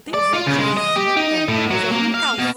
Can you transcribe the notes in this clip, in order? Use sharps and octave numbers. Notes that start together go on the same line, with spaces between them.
D5
F4
C#3
G#3
D#5
G4
D#4
A2
F#3
A#3
F5
B2